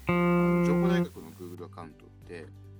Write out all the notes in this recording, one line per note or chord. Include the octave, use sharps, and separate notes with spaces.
F3